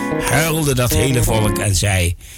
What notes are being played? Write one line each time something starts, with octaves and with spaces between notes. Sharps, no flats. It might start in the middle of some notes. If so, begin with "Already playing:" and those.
Already playing: B2 G#3 C#4 F4 B4
D#3
D#3
D#3
G#2 F3 F#3 C#4 F4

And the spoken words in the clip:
huilde dat hele volk en zei: